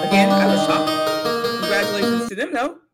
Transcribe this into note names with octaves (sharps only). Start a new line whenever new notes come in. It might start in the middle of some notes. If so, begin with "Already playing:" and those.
Already playing: D#3
G3
D4
D#3
D#3
D#4
A#4
A#3
A#3
D#4
A#4
A#3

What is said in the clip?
Again, yes. I was shocked. Congratulations to them, though.